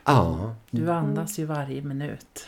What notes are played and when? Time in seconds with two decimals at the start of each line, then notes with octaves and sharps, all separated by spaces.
0.11 C#3
0.17 B2
0.73 A#2
1.02 G#3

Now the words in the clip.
Ja. Du andas ju varje minut.